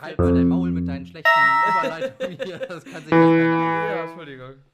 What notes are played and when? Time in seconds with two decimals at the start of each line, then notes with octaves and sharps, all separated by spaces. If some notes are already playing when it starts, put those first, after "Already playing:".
0.19 F2
1.25 E5 A#5
3.12 E3